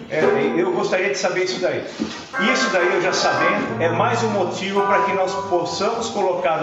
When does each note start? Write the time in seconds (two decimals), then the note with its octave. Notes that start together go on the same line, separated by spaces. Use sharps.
0.21 A#3 G4 G#4 B4
2.33 C4 C#4 C5 F5
2.46 G4 C5 D5 E5
2.80 A3 B3 G4 G#5
3.19 D5 D#5 G5
3.36 C#4 F#4 C5 D5
3.69 A#2 A3 A#3 F#4
4.76 G3 F#5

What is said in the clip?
É, é, eu gostaria de saber isso daí. Isso daí eu já sabendo, é mais um motivo para que nós possamos colocar